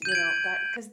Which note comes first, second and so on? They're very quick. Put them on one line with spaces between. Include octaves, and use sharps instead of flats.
D#7 G6 F#7 G#6 D7